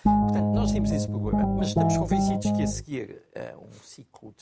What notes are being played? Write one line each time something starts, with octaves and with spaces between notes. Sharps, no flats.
G#1 G#3
G#2
G#2
G#1
G#1
G#2
G#2
G#1
G#3
G#1 G3
G#2
G#2 E3
G#1
G#1 G3
G#2
G#2 G#3
G#1